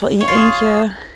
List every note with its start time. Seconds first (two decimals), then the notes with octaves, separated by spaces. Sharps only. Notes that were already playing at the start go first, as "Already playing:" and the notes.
0.21 C#5
0.28 F4
0.35 G#4